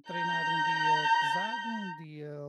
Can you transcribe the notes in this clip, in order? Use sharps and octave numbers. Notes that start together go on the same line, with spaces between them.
A#5 G6